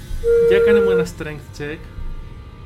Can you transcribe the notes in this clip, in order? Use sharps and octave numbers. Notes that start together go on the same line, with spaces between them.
A#4